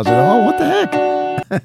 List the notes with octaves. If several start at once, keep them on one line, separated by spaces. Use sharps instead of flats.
D4 F#4
D4 F#4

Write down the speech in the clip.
I said, Oh, what the heck?